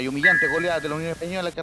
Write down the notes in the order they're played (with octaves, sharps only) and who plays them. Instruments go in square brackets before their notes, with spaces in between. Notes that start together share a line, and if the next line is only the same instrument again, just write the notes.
[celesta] G#6 A6 B6